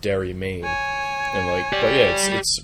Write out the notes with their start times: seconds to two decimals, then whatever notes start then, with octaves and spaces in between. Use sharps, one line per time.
0.64 C#5 G#5
1.73 G4 D5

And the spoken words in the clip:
Derry, Maine, and like. But yeah, it's it's